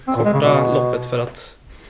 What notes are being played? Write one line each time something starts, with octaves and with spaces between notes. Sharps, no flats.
C4
A#2
G#3
C#3
B2